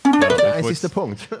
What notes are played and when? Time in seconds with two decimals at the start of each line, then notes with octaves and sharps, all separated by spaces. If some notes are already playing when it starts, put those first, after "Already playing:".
0.05 C#4
0.13 D4
0.21 C#5
0.30 B4
0.38 D5